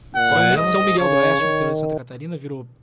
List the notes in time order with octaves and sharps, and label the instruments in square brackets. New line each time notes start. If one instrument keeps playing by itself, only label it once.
[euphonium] A#2 [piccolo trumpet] F#5
[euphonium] G#2 [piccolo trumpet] D#5
[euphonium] C#3 [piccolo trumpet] C#5
[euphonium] D#3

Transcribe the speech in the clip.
São, São Miguel do Oeste, no interior de Santa Catarina, virou